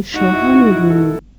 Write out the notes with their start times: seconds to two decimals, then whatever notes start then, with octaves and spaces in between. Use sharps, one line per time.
0.14 D#4 F#4
0.33 E4
0.52 D#4
0.71 E4
0.90 A4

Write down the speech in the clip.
شاهان رومی